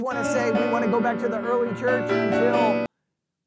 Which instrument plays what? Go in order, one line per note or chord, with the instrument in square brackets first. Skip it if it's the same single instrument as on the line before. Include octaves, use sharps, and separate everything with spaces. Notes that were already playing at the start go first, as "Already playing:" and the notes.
[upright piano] A#2 C#4
D4
A#2 C#4
A#2 B3 D4
G3
G3
G3
G3
A#2
A#2 D4 F#4
A#2 E4 G4
F#3 D4 F#4
F#3 B3 D4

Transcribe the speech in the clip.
want to say we want to go back to the early church until